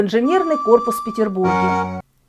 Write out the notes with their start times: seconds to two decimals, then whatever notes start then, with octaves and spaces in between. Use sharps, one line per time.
0.24 D6
1.44 F#2 C#4 A#4 F#5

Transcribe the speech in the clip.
инженерный корпус в Петербурге.